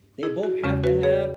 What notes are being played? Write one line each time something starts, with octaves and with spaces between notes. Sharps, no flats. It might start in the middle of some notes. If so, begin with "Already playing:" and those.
E4 G#4
F#4
E2 C#3 G#3 C#4
F#4 B4
G#4 C#5